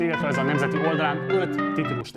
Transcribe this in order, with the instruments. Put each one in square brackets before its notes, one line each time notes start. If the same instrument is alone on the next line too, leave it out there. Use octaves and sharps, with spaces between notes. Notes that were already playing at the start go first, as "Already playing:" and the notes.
Already playing: [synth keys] A#3
[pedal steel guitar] B4
[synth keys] F3
[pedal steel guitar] C5
[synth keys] G4
[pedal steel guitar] C5
[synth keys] F3 [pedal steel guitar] C#5
[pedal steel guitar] D5
C#5
[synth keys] C3
[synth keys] D4 [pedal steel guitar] F5
[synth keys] G3 [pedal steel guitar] D#5
[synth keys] B2 [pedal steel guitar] E5